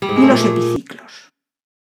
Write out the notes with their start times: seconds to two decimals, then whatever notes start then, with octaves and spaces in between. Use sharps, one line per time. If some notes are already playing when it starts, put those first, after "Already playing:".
0.02 G3
0.09 G#2
0.16 G#3
0.23 A3
0.30 A#2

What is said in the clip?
y los epiciclos.